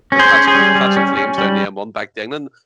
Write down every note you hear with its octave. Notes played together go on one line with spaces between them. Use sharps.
C#4
G#4 C5
C#4
G#4 C5
G3
G3
C#4
C#4
G3